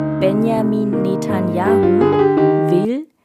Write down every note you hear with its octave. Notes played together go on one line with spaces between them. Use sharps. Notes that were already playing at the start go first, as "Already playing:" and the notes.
Already playing: D2 D#4
C3
C2
D#3 A#3
G#2
G2 G4
F4
D3 G#4
G#4
G4
D#3 G4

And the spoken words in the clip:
Benjamin Netanyahu will,